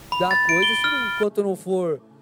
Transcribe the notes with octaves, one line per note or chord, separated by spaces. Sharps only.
B5
A6
D7
G7
F6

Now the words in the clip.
dar coisas se não, enquanto não for,